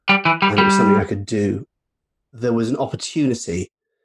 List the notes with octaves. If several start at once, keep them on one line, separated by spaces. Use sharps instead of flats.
G3
E3
G3
G3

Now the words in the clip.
and it was something I could do. There was an opportunity